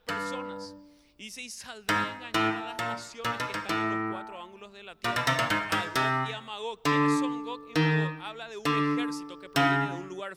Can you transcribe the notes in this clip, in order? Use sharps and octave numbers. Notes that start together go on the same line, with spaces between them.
G2
G#2
A2
A#2
A#2
B2
G#2
A2
A#2
B2
C3
A#2
G#2
G#2
C3
D3
D#3
D3
C#3